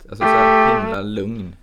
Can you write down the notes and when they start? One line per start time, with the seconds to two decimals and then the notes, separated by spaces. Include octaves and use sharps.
0.21 A3 G4